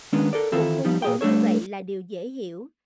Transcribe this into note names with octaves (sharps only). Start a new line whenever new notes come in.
D#3 G#3 B3 C#4 D4
A4 A#4 D5
D#3 E3 C4 E4 F4 A4
F3 G3 B3 D#4
A#2 G#4 G5
G3 A3 D4 A4 C#5